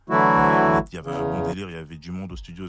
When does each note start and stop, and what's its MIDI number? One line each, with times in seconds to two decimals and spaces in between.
0.10 0.78 50
0.10 0.78 52
0.10 0.78 54
0.10 0.78 57
0.10 0.78 64
0.10 0.78 66
1.03 1.51 40
1.03 1.51 49